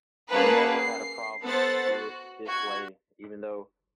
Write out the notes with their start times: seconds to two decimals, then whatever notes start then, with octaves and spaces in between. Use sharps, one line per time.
0.28 A#3 C#4 G#4 B4 F#5 A5
0.77 C7
1.42 B3 A4 C5 F#5 A6
1.89 F#4
2.45 F#4 G#6